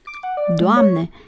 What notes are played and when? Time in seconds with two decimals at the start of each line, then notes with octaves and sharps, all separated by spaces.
0.07 D6
0.23 F#5
0.37 D5
0.61 G#3
0.76 C#5